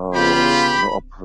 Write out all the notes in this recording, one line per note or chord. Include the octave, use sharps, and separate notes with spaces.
C#3 B3 F4 G4 B5